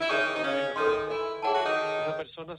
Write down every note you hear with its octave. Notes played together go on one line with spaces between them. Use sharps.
E4
D#3 D#4 G#4 C#5 G#5 C#6
D#4
C#3 C#4
D#3 D#4 A4 D#5 G#5 C6
E3 E4
E3 E4 G#4 C#5 F#5 A5
F#3 F#4
D#3 D#4